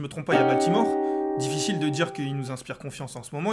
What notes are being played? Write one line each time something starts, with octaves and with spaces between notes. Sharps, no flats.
C#4 D#4 G4 F#5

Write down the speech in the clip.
me trompe pas, il y a Baltimore. Difficile de dire qu'ils nous inspirent confiance en ce moment.